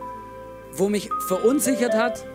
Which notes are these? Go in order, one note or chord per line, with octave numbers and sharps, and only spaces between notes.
B5
D#6
D5
E5